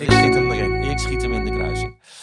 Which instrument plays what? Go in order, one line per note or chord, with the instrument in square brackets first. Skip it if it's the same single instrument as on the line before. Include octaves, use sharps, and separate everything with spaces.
[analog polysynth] A1 F#4 C#7